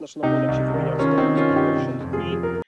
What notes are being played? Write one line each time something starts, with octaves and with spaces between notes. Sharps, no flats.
C3 D#4 G4
C2
D#3
D#3 C#4 F4
C4 D#4
D#3
C#4 F4
G2
D#4 G4
C3
F2
F4 G#4
F3
G#4
A#4